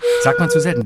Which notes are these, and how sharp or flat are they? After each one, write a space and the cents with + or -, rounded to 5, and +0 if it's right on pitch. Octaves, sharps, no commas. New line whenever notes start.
B4 -45